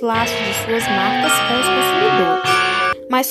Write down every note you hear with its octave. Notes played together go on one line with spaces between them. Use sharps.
G2 A#3 E5
B2 G5
C#4 D#5 D6 F6
F#4
F4 C#5 D6 F#6 D7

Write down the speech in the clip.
laços de suas marcas com os consumidores. Mas,